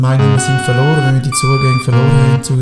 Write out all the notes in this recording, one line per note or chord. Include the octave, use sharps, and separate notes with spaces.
G#2
F#4
D6
A#2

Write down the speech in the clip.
meine ich, wir sind verloren, wenn wir die Zugänge verloren haben zu